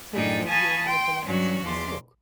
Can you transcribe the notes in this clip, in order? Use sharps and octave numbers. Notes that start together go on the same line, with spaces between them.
F#2 A2 D4 D#4 G#4 G5
F5 G#5 A5 B5 C#6 D#6
G5 C6
G2 F#3 C#4 F#4
E2 F3 G#3 C6 D6